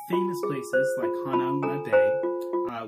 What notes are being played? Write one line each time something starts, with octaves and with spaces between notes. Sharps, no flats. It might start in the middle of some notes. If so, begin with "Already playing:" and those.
Already playing: G#5
F4
G#4
C5
F4
F4 A5 B5
A4 G#5 A#5
C5 G#5 A#5
F4
F4